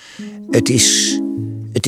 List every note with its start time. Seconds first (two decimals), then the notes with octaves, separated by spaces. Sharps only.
0.19 G#3
0.49 C#4 E4
0.78 G#3
1.07 C#4 E4
1.37 A2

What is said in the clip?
het is, het